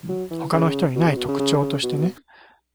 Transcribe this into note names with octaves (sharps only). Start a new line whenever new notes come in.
F#3
E3
C#3
B2
C#3
B2
C#3
C#3
C#3
B2
B2